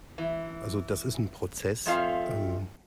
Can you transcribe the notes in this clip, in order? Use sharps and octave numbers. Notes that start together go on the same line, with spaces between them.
E3
F2 G#3 A3 C4 F4 F5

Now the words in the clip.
Also das ist ein Prozess ähm,